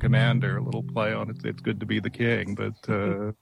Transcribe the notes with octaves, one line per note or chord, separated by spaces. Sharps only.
C3 F3